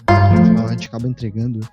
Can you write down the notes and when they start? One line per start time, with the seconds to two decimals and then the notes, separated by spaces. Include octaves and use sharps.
0.08 G2 F4
0.31 F3 A3